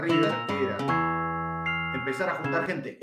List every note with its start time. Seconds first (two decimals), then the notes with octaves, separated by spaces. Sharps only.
0.09 E3 E4 E6 A#6 F7
0.23 G#3
0.29 A#2 A#3
0.49 G2 G3
0.79 C#3
0.88 E2 E3 G#5 C#6 E6 G#6 C7
1.66 F6 C7 F7
2.44 C#3 E6 G#6 E7